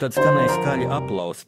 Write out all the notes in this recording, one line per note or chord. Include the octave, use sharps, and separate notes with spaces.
D3 C5
F3
C5
F3 A#4
F1
G3
G3